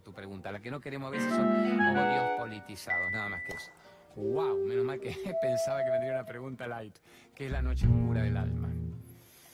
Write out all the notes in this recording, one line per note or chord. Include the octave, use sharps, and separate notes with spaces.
G3 A#3 D#4 C5
G#3 F4 E5
A#3 B3 F#5
G2 F#4 G#5
D4 G#4 B4 F#5 A#5
B6
G4
E5
C2
E2 A#2